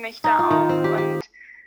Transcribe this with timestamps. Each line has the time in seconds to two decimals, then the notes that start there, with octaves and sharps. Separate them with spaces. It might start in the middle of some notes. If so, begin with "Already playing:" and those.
0.24 D#4
0.39 F4
0.51 D#3
0.69 C4
0.84 G4
0.98 G4